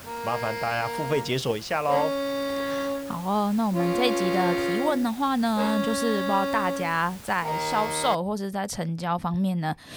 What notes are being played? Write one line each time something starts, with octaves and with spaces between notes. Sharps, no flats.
A#3
A#3 C#4
C#4 F4
A#3 C#4
A#3 D#4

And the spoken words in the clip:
麻烦大家付费解锁一下喽。好哦，那我们这一集的提问的话呢，就是不知道大家在销售或是在成交方面呢，